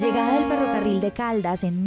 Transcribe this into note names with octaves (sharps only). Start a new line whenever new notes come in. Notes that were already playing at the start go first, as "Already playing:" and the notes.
A#3 C#4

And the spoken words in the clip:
llegada del ferrocarril de Caldas en